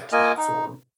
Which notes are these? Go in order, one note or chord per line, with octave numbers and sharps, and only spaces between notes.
A#3 F4 A#4 D#5 G#5
D#4